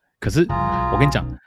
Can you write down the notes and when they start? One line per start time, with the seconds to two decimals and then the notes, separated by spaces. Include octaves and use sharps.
0.24 E3 F#3
0.49 F#1 F3 G3 F4 G#4 A#5
0.72 B1 F#3
0.89 A3 D4
1.21 C#4 D#4